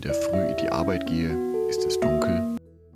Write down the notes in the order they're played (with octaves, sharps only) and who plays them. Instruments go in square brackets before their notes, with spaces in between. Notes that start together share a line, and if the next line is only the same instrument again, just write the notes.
[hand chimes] E4 D5
G4 E5
E4 E5
C#4
B3
F#4
A4
F#4
A#3 E5
A#3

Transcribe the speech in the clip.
der Früh in die Arbeit gehe, ist es dunkel.